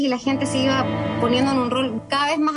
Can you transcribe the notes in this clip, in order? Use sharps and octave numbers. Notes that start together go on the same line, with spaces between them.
F2 A2 E3 D4 D#4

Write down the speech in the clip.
y la gente se iba poniendo en un rol cada vez más